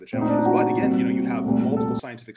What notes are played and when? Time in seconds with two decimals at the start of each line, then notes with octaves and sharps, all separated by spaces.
0.13 A#2 C4
0.17 A3 D#4
0.29 D4
0.38 D#4
0.46 F#4
0.79 C2 C3 G3 A#3
1.44 C2 A#2 A3
1.77 A4